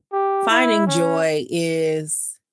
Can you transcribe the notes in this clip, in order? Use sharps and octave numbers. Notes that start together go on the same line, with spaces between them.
G4
E4
C#4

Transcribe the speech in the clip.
finding joy is